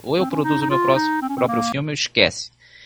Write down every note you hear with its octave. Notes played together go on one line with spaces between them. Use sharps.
C4
C#4
D#4
D#4
F4
D#4
C4
C#4
C4
A#3